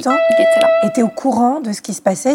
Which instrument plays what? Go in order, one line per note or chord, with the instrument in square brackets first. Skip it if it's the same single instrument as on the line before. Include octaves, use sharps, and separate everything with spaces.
[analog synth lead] E5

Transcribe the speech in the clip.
temps, il était là, était au courant de ce qui se passait?